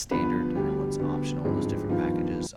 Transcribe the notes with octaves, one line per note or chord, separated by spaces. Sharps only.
G1 G2 F3 B3 B4
D2 D3 G3 B3 G4
D2 D3 G3 B3
G#1 G2 F3 G#3 C4
G2 D#3 F3 B3 F4